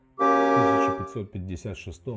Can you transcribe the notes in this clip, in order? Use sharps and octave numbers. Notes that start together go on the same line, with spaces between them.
F#2 A#3 C#4 G4 D6